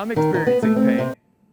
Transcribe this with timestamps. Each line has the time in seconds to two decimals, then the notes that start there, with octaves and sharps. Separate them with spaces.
0.16 D#3
0.34 D#3
0.46 B3
0.62 A3
0.76 C4
0.99 C3